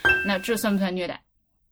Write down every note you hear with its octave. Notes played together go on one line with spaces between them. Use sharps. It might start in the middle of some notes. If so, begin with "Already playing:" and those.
G6 E7